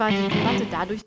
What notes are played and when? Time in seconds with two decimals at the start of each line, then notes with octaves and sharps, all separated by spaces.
0.10 G3
0.31 G#2 D#3 F3 G#3
0.45 G3 B3